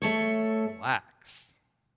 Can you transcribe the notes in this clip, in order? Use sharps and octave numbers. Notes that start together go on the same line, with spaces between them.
A3 A4 C#5